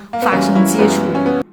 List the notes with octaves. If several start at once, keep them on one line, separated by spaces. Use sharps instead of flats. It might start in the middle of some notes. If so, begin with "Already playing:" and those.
A#3
B3
F#2 E3 G3 A#3 C#4
C#4 E4
A#3
F#2 E3 G3 B3
C#4
B3